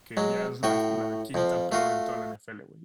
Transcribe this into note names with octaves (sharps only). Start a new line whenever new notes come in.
F#3 G#3
A2 F#4 G5 C#6
F2 F3
A3 F4 F#4